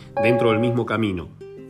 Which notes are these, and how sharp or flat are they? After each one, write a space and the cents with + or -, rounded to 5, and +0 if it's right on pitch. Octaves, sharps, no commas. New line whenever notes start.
C#5 +20 G#5 -30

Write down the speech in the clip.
dentro del mismo camino.